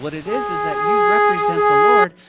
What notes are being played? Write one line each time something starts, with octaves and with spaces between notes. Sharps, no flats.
G#4
G#4
G#4